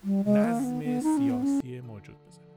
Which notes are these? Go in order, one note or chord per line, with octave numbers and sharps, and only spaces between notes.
G3
G#3
A#3
C#4
B3
B3
D#4
C#4
B3
C#4